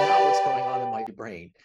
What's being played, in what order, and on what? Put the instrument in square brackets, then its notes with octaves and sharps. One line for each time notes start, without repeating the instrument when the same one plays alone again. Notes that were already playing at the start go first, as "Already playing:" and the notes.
Already playing: [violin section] G4 B4 D5
[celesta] G5